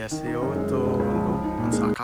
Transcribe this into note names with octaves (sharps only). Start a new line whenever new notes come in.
D#3
D#4
F#2
G#3
C#3
C#2
C#2
F3
F3
D#4
A#2
G#3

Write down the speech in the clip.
es jūtu, nu, man sāk